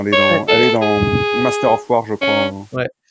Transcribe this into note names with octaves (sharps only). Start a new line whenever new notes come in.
C#5
A4
G#4
C#4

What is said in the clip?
Elle est dans, elle est dans Master of War, je crois.